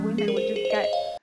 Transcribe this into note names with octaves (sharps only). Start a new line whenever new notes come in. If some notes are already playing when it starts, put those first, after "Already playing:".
Already playing: F3 G#3 C#4
G#4
A#4
C5
G#4
C5
D#5
C#5
D#5
F5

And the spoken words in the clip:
women would just get